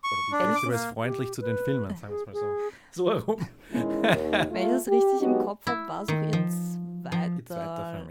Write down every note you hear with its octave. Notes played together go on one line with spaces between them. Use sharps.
C#6
D4
D6
A#3
G4
B4
G#4
G#4
E2 D#3 G#3 C#4 E4
D#2
A3 F4
G4
F#3 G#3 B3 D#4 F#4 G4
E4
D#3
F3
F3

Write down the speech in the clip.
Oder die Wenn Festivals freundlich zu den Filmen, sagen wir es mal so. So herum. Wenn ich das richtig im Kopf habe, war es auch ihr zweiter, ihr zweiter Film,